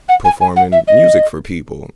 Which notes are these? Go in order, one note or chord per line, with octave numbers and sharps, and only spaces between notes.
F#5
G#5
G#5
F#5
E5
D#5